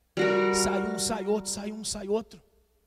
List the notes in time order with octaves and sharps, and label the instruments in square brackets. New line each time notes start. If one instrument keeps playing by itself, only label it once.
[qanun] G3 F#4 A#4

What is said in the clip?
Sai um, sai outro, sai um, sai outro.